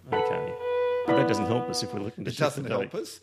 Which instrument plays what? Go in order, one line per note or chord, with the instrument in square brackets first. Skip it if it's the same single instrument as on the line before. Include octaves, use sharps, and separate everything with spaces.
[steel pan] A4 F#5 B5 [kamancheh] B4
[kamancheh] B4
[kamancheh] B3 [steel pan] E4 B4 D5 B5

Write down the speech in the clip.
Okay. But that doesn't help us if we're looking to It shift doesn't help us.